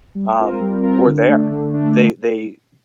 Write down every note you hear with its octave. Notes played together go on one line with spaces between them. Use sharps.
G3
C4 F4 A#4
G3
C4 F4 A#4
D3
A3 D4
D3
A3 D4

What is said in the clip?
um, were there. They they